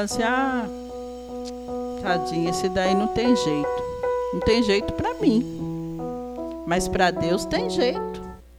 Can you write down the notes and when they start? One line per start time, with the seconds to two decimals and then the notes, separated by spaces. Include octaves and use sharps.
0.11 B3
0.50 B3
0.89 B3
1.29 B3
1.68 B3
2.07 F#4
2.46 F#4
2.85 F#4
3.25 B4
3.64 B4
4.03 B4
4.42 B4
4.81 E4
5.21 E3
5.59 E3
5.99 B3
6.37 E4
6.76 F#3
7.16 E4
7.56 F#3
7.95 A4